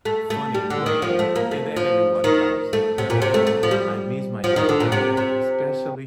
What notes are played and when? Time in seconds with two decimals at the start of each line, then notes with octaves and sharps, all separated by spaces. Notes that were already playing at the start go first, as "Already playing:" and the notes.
0.05 A3
0.30 A3
0.55 G3
0.70 D3
0.86 D#3
1.02 F3
1.19 A3
1.36 A#3
1.51 A3
1.76 F3
2.24 D#3
2.73 A3
2.98 C3
3.10 A#2
3.22 C3
3.34 A3
3.47 A3
3.63 F3
3.71 G3
4.44 F3
4.56 D#3
4.69 D3
4.80 A#2
4.92 C3
5.17 C3